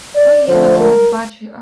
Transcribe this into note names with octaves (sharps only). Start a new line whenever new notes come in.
D5
D3 F3 A3 C5
A#4